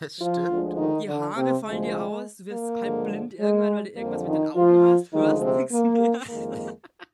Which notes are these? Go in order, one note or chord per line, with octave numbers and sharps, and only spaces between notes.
F3 F4
D2 D3 F3 G#3
D#3 D#4
D3 D4
C3 C4
D2 C3 F3 G#3
A#3
G2 D3 F3 G#3
G#3
F2 D3 F3 A#3
D#3 D#4
F3 F4
D2 D3 D#3 F3 G#3 D#4
C3 C4
A#3
F2 D#3 G#3 A#3